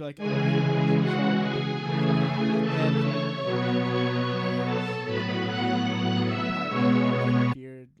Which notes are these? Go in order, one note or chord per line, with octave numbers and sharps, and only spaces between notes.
C#3 E3 G#3 G#4 G#5
F#4 F#5
G#4 G#5
C#3 E3 A3
A4 A5
C#5 C#6
B2 F#3 B3
C#5 C#6
A4 A5
A2 F#3 B3 B4 B5
F#5 F#6
E5 E6
B2 G#3 B3 C#5 C#6
C#5 C#6